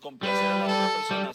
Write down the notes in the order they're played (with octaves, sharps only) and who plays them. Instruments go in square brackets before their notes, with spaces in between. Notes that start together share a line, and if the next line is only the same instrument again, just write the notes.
[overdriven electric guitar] G3 [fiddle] B4
[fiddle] A4
[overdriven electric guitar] G3